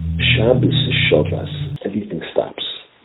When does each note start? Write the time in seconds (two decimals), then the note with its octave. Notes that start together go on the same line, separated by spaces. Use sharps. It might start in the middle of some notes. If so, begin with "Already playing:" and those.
Already playing: E2
0.19 B2
0.33 D3
0.47 B2
0.55 D#3
0.62 E3
0.70 D#3
0.76 F#2
1.04 F#2
1.32 D3
1.60 D3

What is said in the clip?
Shabbos is Shabbos. Everything stops.